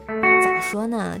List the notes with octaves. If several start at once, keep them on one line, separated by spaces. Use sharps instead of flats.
A3
F#4